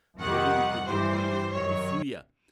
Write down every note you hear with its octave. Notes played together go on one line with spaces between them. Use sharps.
F2 C3 D#3 G3 F#5
G2 E3 G3 C5
F#2 D#3 F#3 C#5